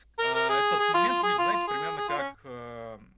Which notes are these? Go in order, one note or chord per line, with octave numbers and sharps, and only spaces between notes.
A#4
A#4
G#4
G#4
F4
F4
G#4
F4
F4
G#4
G#4
F4
C#4